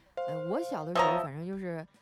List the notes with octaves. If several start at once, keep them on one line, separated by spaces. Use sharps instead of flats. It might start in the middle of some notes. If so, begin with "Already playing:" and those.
C5 F5
B2 F3 C#5 E5 A5 A#5 D#6 E6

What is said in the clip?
呃，我小的时候，反正就是